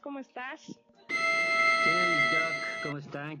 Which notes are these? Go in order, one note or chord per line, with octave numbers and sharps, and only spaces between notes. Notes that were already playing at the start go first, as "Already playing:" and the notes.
E5 C7